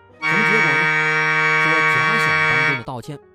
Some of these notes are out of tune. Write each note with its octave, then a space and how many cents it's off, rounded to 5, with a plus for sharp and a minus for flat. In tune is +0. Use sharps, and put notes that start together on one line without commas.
D#3 +0 A#4 -10 C#6 +15